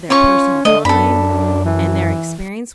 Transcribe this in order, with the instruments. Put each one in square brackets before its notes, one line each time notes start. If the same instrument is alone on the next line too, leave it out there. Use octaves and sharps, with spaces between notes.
[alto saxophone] C#4 [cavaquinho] F4 C#5 C#6
[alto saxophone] D3 [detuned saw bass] A3 [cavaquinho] D#5
[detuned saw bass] F#2 [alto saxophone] D4 [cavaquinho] A4 B5
[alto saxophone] E3